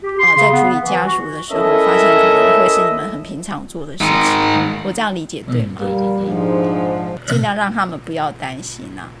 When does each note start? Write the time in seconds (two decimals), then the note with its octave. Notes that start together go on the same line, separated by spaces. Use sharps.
0.03 G4
0.19 C6
0.37 C#3
0.53 B3
0.82 E3
1.06 F#4
1.51 C#4 E4 A4 A#4 D#5 E5
4.01 D#3 G#3
5.79 G3 A#3
6.26 G#2 F3 D4